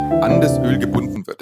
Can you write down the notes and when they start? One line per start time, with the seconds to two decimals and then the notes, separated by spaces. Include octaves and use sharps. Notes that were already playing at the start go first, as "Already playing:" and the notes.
Already playing: D2 G5
0.11 E3 E5
0.30 C3 D5
0.49 D2
0.68 G2
0.87 C4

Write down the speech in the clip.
an das Öl gebunden wird.